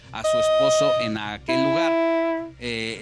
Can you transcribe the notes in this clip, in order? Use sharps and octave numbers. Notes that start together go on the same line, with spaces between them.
D#5
E4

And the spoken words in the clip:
a su esposo en aquel lugar. Eh,